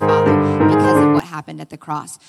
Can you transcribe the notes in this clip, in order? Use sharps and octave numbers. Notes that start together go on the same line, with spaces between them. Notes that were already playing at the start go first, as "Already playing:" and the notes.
Already playing: G#2 D#3 G#4
A#4
G2 D3
G#2 D#3 A#4
G#4
C5
D3 D4